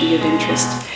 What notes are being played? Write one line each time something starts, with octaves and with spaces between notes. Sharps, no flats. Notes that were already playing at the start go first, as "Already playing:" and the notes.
Already playing: B2
G#3
B2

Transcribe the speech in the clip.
be of interest.